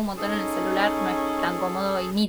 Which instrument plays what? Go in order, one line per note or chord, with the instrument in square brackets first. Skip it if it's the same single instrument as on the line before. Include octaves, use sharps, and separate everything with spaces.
[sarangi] C#4 [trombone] D#4 [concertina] G#4 A4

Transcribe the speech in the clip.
un montón en el celular, no es tan cómodo y ni